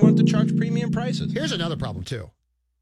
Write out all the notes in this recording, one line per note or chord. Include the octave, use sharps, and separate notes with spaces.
D3 F3 G#3 A#3